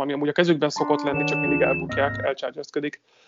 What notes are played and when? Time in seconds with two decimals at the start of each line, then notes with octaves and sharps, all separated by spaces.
0.76 D4 A5 A#5 C6
1.14 D#3 A#4 C#5 F#5 E7
1.45 D#3 F3 C4 F4 G#4
1.89 G#2 A#3 C4 D#5 E6 F6 A#6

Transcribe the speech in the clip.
ami amúgy a kezükben szokott lenni, csak mindig elbukják, elcsárgyaszkodik,